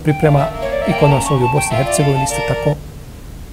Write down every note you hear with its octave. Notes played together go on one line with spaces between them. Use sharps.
G5
A3 F5
E5
A#3
C#5
D5
A#3 E5
G5
A5
C#4 A#5
C#6
A5
G5
F4 E5
D5
A4 F5
A5
A#4 D5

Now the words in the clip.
priprema i kod nas ovdje u Bosni i Hercegovini isto tako